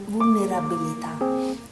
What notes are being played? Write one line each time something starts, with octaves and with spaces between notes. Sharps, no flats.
A#3 D6
C4 G#4